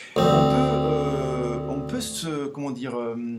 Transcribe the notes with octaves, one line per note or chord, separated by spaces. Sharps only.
D2 C4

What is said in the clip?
on peut, euh, on peut se, comment dire, euh,